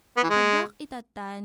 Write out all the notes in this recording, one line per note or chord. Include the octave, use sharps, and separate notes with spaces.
B3
E3
G#3